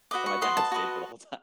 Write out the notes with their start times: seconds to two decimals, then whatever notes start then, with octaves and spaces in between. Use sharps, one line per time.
0.11 F#4 B4 D#5 D6
0.26 C#6
0.41 F#4 B4 D#5 C6
0.57 A5
0.72 F#4 B4 D#5